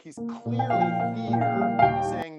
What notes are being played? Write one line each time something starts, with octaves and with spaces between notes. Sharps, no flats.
A#3
A#2
G5
F3 F5
G5
A#3 F5
A#2
G5
F5
G3
F5
F5
D#2 G5